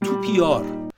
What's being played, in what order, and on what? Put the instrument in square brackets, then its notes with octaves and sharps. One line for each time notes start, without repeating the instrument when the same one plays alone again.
[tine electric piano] A#2 [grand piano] G3
[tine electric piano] A#2
D#4